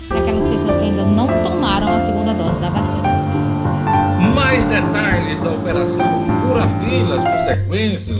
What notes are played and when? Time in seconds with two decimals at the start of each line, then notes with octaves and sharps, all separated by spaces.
0.11 F2 G4
0.40 D3 E4
0.69 F2 D5
0.99 A3
1.28 F2 E5
1.57 D3
1.87 F2 F5
2.16 A3
2.47 G1
2.76 G2
3.04 G1 G5
3.34 D3
3.65 G1
3.87 A5
3.93 G2 G5
4.23 G1
4.52 D3
4.82 A1
5.11 G2
5.41 A1
5.71 F3
5.99 A1 G5
6.29 G2
6.58 A1
6.88 F3
7.17 A1 G5
7.26 F5
7.32 E5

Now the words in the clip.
para aquelas pessoas que ainda não tomaram a segunda dose da vacina. Mais detalhes da operação Fura Fila, as consequências,